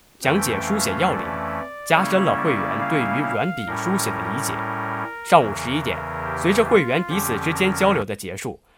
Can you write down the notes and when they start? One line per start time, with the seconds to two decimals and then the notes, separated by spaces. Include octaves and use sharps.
0.23 F2 E3 A3 C#4 G5
0.66 F5
1.09 D5
1.95 C#3 G3 A#3 C#4 E4 C#5
2.38 D5
2.81 F5
3.24 F5
3.66 A2 G3 C#4 A#4
5.38 E2 C#3 E3
6.24 G4
6.67 F4
7.09 F2 D3 F3 C#4 G4
7.53 A#4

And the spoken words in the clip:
讲解书写要领。加深了会员对于软笔书写的理解。上午十一点，随着会员彼此之间交流的结束，